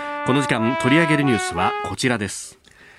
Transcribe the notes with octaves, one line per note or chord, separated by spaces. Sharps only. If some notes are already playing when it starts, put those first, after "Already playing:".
Already playing: D4
E4
F#4
G#4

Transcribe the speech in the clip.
この時間取り上げるニュースはこちらです。